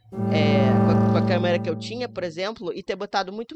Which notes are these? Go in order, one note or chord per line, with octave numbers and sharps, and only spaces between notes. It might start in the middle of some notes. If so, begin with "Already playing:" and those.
A2 G3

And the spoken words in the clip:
É, com, a, com a câmera que eu tinha, por exemplo, e ter botado muito